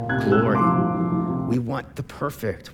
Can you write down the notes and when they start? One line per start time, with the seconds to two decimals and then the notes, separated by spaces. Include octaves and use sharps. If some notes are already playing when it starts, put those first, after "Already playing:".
Already playing: A#2
0.09 C3 F#6 G#6
0.26 G#3
0.32 E6 F#6
0.43 C3
0.55 C6 D6
0.61 F3
0.78 F3
0.95 F3
1.12 F3
1.29 C3